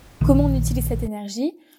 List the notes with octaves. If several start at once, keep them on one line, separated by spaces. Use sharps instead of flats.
A#1 D#3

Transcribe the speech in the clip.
comment on utilise cette énergie.